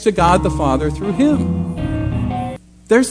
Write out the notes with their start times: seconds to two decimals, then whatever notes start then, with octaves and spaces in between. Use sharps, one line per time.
0.18 C#2 D#3
1.02 E2 F4 B4
1.32 F2 F3 G#3
1.78 E1 D2 A2 C#4 D#4
2.11 E2 B2 G3
2.30 C5 F#5